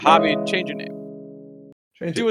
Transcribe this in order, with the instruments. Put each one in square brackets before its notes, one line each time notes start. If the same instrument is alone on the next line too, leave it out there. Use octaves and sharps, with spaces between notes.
[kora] C#3 E3 G#3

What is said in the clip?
Javi, change your name. Change do it.